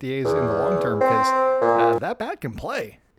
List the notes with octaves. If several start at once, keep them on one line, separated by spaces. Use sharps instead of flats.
E2
C4
A#2